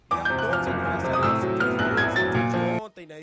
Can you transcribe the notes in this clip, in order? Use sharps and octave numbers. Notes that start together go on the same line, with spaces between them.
E2 D6
C3 G6
F#6
F3 F6
F#1
E2
C3
D#6
A2 E6
F#3
B3 F6
A#1 F#6
A2 G#6
F#3 A6
A#2
F3